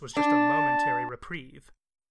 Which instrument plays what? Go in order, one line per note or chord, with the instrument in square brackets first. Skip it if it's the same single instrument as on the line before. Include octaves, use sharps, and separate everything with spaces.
[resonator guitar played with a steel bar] D4 [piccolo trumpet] A5